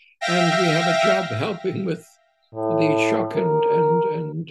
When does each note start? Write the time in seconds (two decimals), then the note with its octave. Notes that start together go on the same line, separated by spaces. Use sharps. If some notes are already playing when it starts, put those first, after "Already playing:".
0.21 E5 F5 G5 A#6
2.55 A2
3.34 A#4